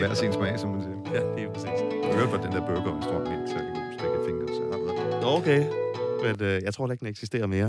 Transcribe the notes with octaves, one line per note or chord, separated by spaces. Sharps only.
A2 E3 E4
D4
A2 E3
D4
B3
A3
A3
A2 E3 B3
D4
E4
B2 F#4
G#4
G#4
G#4
B2 A4
A4
A4
G#4
A2 E3 F#4
F#4
G#4
A4
B4
B2 A4
A4